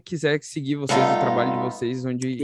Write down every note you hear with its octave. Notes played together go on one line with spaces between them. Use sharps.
G2 A3 B3 D#4 F4